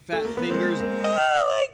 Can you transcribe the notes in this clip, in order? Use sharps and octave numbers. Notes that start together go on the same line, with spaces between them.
A3
A#3
B3
G#3 A#3 C4
A#3 C4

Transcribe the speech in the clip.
fat fingers. Oh